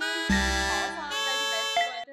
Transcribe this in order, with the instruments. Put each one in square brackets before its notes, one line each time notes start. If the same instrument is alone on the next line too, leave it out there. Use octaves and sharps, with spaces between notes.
[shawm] E4 [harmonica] G#4 [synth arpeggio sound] F#6
[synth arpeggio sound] C2 A#6 [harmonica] G3 A5
[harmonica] A4 [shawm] C#5
[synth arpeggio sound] F5 B6